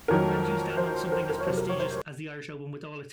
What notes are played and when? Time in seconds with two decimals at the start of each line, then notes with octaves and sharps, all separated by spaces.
0.08 F2 D#3 F#3 A#4
0.77 C5
1.12 A#4
1.30 A#4
1.40 C#5
1.46 F#3 C5
1.49 C3
1.57 A#4
1.69 C#5
1.80 C5